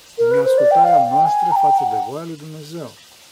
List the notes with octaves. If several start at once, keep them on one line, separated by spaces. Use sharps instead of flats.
A#4
B4
C5
D5
G5
F5
G5
G#5
A#5
G5
F#5